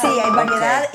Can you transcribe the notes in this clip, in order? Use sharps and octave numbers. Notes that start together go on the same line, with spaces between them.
A#3 D6
D6
A#3 D#6
F6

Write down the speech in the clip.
Sí, hay variedad Ok.